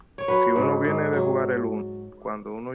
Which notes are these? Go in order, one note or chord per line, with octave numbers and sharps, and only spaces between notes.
C#5
F#3 B4
G#2
G#2
F#3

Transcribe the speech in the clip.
si uno viene de jugar el 1, cuando uno